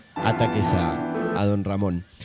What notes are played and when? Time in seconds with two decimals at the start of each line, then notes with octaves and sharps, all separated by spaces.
0.16 G2 E3 B3 F4 A5
0.41 A5
0.66 E3 B3 D4 G5
1.15 F3 A3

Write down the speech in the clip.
ataques a, a don Ramón.